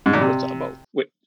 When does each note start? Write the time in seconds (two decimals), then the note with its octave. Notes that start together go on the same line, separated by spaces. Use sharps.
0.06 G#2
0.13 A#2
0.21 C3